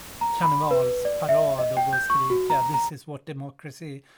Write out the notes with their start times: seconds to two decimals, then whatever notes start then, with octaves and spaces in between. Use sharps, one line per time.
0.21 A#5
0.43 B5
0.71 B4
1.05 D5
1.29 E5
1.59 D#5
1.77 G5
1.93 G6
2.10 C#6
2.30 F#4
2.50 A#5
2.74 A#5